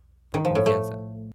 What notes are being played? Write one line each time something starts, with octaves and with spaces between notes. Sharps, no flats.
D#3
F3
A2
A3